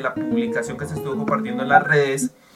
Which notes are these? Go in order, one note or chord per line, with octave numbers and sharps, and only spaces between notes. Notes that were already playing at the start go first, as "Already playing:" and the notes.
D#4
A#3
A#4
D2
F2
G#4
A3
B3
F#3